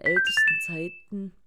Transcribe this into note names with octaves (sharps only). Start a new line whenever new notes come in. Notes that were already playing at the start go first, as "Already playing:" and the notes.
B6
G6
F7
A6
E7